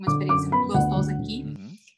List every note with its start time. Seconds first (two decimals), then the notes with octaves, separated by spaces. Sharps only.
0.07 D3 D6
0.29 F#2 D6
0.52 B3 B5
0.74 D2 F#5
0.97 D2
1.19 D3